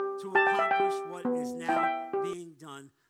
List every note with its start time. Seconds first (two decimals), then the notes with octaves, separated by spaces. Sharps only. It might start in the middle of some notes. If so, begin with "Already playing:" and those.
Already playing: G4
0.35 G4 A5
0.47 G5
0.59 E5
0.71 G5
0.80 G4
1.25 B3
1.69 E4 G5
1.76 E5
1.83 G5
2.13 G4